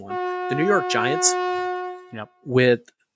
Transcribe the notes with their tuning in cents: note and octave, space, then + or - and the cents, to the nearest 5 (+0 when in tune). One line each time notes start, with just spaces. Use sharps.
F#4 -35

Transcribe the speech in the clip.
one. The New York Giants. Yep. With